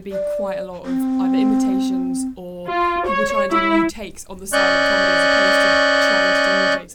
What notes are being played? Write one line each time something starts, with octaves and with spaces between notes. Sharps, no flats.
D5
C4
F4
C#5
E4
C#4 D5 D#5 C#6 F#6 G6